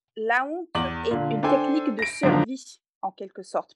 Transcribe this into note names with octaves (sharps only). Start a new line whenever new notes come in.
E2 D6 F#7
A#2 D3
D4 A4 C5 G5 G#5
A#6 D7
F#2 D3 D#3 F3 D4 D#4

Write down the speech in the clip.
La honte est une technique de survie en quelque sorte.